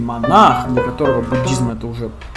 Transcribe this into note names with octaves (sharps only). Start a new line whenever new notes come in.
B2 D5
F#5
E2
B4
E2 C5
C5
F#3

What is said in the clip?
монах, для которого буддизм это уже